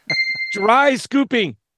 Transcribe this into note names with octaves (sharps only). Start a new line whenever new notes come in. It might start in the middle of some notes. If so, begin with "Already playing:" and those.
C7